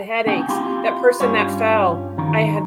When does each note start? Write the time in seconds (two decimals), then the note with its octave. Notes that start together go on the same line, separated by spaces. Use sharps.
0.26 A#3 C#4 D#4 G5
0.48 C4 E4 F4 G4 C6
1.20 G2 G3 C#4 F4 C#5
2.18 D#3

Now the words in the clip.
headaches. That person that fell i had